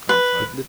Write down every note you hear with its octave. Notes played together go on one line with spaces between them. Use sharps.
B4